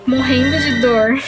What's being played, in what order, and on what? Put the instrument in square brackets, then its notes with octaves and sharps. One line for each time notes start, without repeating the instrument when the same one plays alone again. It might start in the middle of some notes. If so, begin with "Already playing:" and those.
[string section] G1 F#2 D4 G6 A#6 B6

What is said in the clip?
morrendo de dor.